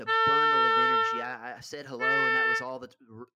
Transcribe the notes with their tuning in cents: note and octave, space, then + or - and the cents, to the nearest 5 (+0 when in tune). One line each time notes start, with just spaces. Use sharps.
A4 +35
A4 +25